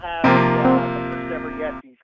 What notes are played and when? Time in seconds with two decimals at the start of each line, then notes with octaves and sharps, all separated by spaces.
0.24 C3 F3 A#3 C4 F4
0.65 C4